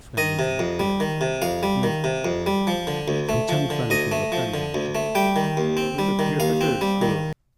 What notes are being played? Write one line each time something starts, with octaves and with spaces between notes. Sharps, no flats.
D#3 D#5
C3
F2
G3
D#3
C3
F2 F5
G3
D#3
C3
F2
G3
F3
D3
D2
A3
F3
D3
D2 D#5
A3
F3
D3
D2
A3
G3 G5
D#3
D#2
C4
G3
D#3
D#2 F5
C4
G3
D#3